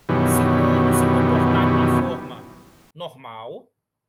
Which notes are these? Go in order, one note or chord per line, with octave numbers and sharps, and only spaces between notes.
F#2 B2 D#3 E3 G3 C#4